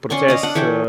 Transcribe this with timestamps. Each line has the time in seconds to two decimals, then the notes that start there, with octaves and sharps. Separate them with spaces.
0.10 C#4 D5 C6 C#6
0.28 D5 D#5 F5
0.43 D4 F#5
0.55 E3 A4 C#5 G5